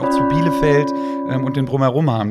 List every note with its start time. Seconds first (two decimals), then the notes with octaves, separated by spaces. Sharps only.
0.02 C#4 F4 C#5 D5 B5